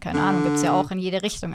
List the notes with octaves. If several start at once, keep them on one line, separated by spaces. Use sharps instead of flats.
D3